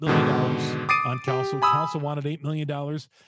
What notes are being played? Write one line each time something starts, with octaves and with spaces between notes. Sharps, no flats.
G#2 B2 D3 D#3
D6 D#6 A6 C7 D7 D#7
G4
G#5 B5 D#6 E6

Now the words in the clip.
million dollars on Counsell. Counsell wanted eight million dollars.